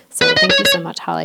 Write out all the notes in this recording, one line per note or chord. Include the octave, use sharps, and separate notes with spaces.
B4
D#5
C#5
C#5